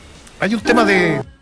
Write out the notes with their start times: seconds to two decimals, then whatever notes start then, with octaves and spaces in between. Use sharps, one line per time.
0.65 D#4 F#4 G4 E5 G#5 G6
0.93 F3 G#3 E4 G5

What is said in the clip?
hay un tema de,